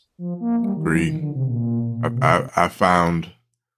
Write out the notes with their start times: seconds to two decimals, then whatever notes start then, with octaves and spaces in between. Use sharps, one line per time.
0.18 F3
0.41 A#3
0.62 G3
0.77 D#3
0.92 F3
1.06 D#3
1.20 D3
1.35 C3
1.49 A#2
1.92 A#2
2.15 C3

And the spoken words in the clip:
Agreed. I, I, I found